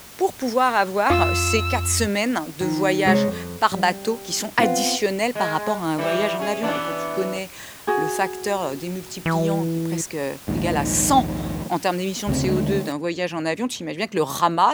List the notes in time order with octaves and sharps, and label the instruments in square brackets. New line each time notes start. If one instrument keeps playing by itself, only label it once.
[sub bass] F2 [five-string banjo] F4 [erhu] E6
[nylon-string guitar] D#3
C3 G#3 C#5
F2
G3
B3 C4 F4
[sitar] G#3
E3 G3 E4
C#4 G#4
E3 B3 D4
[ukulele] F#4 G#4
[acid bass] E3
[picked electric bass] A#1 D#2 G#2
F1 D2 C#3 C4
D#2 D3 G#3 A3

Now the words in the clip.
pour pouvoir avoir ces quatre semaines de voyage par bateau qui sont additionnels par rapport à un voyage en avion. Et quand tu connais le facteur démultipliant qui est presque égal à 100 en termes d'émissions de CO2 d'un voyage en avion, tu imagines bien que le RAMA,